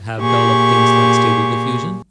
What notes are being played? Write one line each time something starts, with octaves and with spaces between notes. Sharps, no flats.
A#2 G4 G#4 C#6